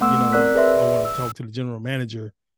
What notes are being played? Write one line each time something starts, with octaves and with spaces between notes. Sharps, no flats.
A3 B3 F#5 C6 D6 E6
C4 A#4 D5 F#6 B6
G#4 B4 D5 E5 C6
E6